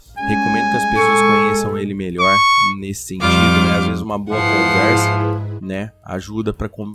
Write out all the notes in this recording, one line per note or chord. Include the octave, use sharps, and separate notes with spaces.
G3 G#3 C#4 G#5
A#2 G#3 A4 C#6
C#6
F2 G3 F4 D6 F6
G#2 F3 E4 G#4 B4 F#5 C7